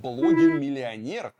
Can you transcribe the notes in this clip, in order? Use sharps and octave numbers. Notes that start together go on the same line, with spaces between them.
E4
E4